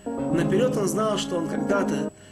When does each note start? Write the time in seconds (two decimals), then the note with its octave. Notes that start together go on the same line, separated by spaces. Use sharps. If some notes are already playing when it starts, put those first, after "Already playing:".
0.06 A#3 C#4
0.18 C#3 C4
0.29 D#3 A#3
0.41 G#3 C4
0.53 C4
0.99 C#4
1.46 G#3
1.53 C4
1.57 A#3
1.70 A#3
1.81 G#3
1.93 D#4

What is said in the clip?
наперед он знал, что он когда-то